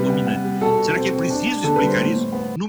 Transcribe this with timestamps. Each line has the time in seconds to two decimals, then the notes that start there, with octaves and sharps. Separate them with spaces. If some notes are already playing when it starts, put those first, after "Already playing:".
Already playing: C3 G3 B4
0.10 B3
0.27 B3
0.44 G3
0.61 B2 A4
0.78 B2
0.96 C4
1.13 C4
1.30 D4
1.47 D4
1.64 D3 A4
1.76 B4
1.81 G3
1.87 C5
1.98 A2
2.16 A2
2.33 B3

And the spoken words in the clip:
dominante. Será que é preciso explicar isso? No